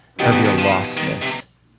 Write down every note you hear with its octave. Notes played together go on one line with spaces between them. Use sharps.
B2 D#3 B3 D#4 G4
D3
D#3
F3
D#3
C3